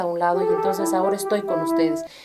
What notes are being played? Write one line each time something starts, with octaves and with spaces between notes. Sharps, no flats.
G4
A4
G4
A4
G4
E4
G4
G4
E4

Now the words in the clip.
a un lado y entonces ahora estoy con ustedes,